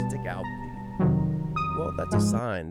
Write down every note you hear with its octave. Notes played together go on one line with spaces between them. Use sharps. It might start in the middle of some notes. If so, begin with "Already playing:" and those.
Already playing: B2 G3 B3 A5
A#5
F2 C3 D#3 F#3
D#6
G#2 F3 G#3